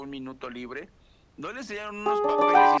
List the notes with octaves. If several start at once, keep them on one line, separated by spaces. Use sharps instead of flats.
G#4
D4
D4 D5
F#5 G5 B5 C6